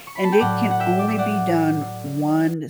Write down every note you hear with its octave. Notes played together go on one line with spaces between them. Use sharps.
C#6
B5
A5
G5
A2 F#3 D5 F#5
F#5
E5 G5
D5
E5
D5 F#5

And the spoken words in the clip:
and it can only be done one